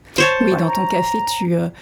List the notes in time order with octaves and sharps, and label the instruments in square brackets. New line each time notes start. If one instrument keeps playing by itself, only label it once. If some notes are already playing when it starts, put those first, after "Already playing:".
[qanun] C5 C#5 A5
[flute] A#5